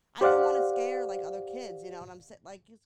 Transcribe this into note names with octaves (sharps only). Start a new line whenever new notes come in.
G4 C5 D5 F5 F#5